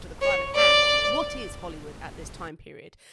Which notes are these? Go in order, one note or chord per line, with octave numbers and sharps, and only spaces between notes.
C#5
D5